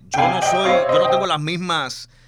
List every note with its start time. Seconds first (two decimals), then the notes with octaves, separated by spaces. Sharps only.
0.14 G5
0.18 C3 F5 G#5
0.42 D#5 G5
0.65 C4 C#5 F5
0.89 C5 D#5
1.04 G5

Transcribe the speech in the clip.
Yo no soy, yo no tengo las mismas